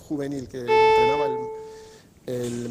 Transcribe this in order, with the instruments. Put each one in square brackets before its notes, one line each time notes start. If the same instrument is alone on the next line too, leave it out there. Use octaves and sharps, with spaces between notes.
[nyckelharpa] A4